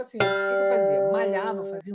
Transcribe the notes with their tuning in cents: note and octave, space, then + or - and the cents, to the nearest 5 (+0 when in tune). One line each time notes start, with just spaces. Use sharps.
G3 +0 F5 +0